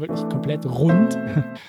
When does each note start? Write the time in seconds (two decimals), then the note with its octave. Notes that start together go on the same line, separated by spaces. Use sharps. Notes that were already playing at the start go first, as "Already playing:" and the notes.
0.09 E3 A3 D4
0.88 B2 A3 C4 C5 E5